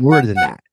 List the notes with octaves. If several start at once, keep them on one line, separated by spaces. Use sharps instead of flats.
F#5
F#5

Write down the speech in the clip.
more than that.